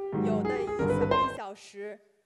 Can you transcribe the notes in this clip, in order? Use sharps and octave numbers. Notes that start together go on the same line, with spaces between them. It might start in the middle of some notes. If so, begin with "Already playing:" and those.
Already playing: G4
G#2 D#3 F#3
G#4
G4
G#4
G#1 G2 D3 A#4
B4
B4
C5